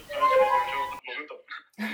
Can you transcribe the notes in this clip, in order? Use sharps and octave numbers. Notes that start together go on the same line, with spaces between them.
D5
C6
C5
G#5
B5